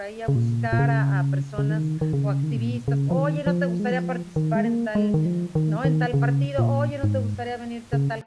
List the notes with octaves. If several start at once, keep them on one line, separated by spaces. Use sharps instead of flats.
C#3
A#2
A#2
C#3
C#3
D#3
D#3
C#3
D#3
C#3
A#2
C#3
F3
D#3
F3
G#3
F3
D#3
G#3
A#3
G#3
D#3
F3
D#3
D#3
C#3
A#2
G#2
C#3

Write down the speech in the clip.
ahí a buscar a, personas o activistas. Oye, ¿no te gustaría participar en tal, ¿no? En tal partido. Oye, ¿no te gustaría venirte a tal